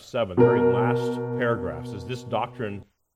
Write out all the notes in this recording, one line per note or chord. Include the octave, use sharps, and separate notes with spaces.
B2 A#4